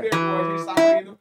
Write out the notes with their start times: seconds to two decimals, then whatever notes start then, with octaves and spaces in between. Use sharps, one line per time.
0.12 E3
0.77 E4